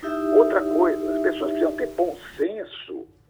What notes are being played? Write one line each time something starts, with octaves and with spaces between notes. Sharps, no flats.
D#4 E4 G4 E5